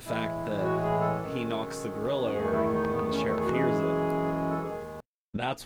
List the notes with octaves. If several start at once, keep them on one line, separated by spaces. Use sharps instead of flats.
A2 E3 G#3 E4
F#4
G#4
A4
F#2 D#3 G#3
E2 D#3 A3 G#4
E4
D#4
B3
C#4
A4
G#4
F#4
F#2 E3 G#3 G#4
A4
D#2 D#3 G#3 G#4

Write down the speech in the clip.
fact that he knocks the grill over and, and the sheriff hears it. That's